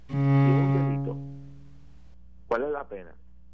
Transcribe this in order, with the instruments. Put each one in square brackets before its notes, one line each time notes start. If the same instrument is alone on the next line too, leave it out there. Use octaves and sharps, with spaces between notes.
[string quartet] C#3